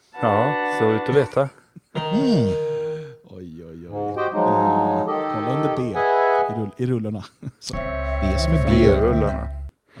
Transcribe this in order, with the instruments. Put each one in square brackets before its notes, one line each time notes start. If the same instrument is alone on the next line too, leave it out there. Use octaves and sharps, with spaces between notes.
[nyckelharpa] D4 A5 [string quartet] F#4 B4 F#5
[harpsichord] D#3
[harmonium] G#2
F#4 G4 C5 D#5 G5
F3 F#3 G#3 D#4
D#3 G4 A4 D#5
G#4 B4 D#5 E5 F#5 G#5
[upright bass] C#2 [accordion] C4 [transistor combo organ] C#5 [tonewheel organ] E5